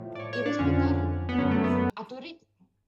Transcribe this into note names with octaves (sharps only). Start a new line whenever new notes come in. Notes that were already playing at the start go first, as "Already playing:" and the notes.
Already playing: A2 F3
D5
C#5
C#5
D4
F2 D3 F3 C#4
B3
F#2 D3 F#3 C#4
A3
B3